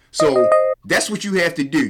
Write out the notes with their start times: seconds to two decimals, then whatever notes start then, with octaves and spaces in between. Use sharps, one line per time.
0.20 C5 D#5
0.36 D#5
0.52 C5 D#5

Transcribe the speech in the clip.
So that's what you have to do.